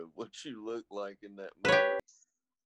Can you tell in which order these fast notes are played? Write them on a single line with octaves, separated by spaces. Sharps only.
B4 C#5 G4